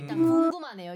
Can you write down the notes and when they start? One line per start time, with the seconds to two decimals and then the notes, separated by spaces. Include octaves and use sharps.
0.10 D#4
0.15 E4